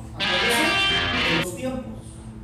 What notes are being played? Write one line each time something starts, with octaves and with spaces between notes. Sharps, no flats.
G3 G#4
G3
A#3 D#4
G4
F2
B2 D#3